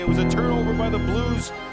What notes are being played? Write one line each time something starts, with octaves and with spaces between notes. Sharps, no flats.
E1 E2 B2